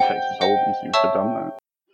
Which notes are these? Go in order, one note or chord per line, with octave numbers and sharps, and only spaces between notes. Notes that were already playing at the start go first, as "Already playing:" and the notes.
Already playing: C5 D#5 F#5 G5
C5 D#5 F#5
C#5 E5 A5 C#6 E6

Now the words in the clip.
Texas Hold'em seems to have done that.